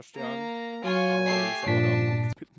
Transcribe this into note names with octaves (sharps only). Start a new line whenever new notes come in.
A#3 A#5
F#3 F4 G#5 C#6
A3 G4 C7
G2 A#2 F3 D4 A5 B6